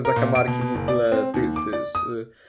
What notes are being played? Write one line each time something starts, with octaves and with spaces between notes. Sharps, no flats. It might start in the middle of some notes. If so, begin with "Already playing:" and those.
A#4
A#2
D7
B2
B2
F#1
D5
C4
D#2
D6
D5
D#6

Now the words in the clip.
zakamarki w ogóle ty, ty, yy,